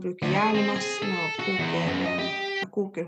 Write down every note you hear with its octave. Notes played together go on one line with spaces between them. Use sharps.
D2
G#4
C4
G#4
A4
F#4
E2
F#2
D#5
G4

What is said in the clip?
bruke hjernemassen og koke eh, koker